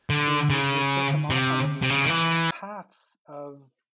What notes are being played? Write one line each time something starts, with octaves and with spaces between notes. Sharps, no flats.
D3
C#3
C3
C3
C#3
D#3
E3